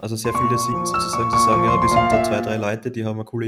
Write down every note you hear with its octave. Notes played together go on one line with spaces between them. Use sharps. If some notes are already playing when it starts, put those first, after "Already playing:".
C6
A#2 C#6
A#2
F3
F3 E6
A#2 C#6
A#2 C#6
F3 C#6
F3 C6
C6
A#2
F5
A#2 E5